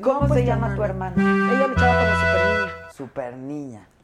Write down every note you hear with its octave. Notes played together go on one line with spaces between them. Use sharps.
C2 C3
G3 G4
F2 B4 E5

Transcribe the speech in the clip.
¿Cómo pues, se llama tu hermana? Ella luchaba como super niña. Super niña.